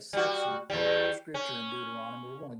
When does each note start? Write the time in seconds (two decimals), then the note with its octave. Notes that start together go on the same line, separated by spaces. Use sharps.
0.13 G3 F#4
0.70 E2 G3
1.34 C#4